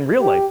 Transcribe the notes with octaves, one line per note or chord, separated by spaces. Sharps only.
G4